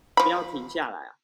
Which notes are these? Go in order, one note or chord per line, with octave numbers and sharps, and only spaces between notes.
F3 B5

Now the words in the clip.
不要停下来啊。